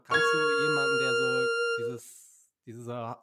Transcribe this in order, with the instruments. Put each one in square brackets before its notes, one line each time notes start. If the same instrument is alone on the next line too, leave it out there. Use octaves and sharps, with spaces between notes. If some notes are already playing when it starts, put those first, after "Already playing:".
[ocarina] A#4 [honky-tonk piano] C#6 G#6 [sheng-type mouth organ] F6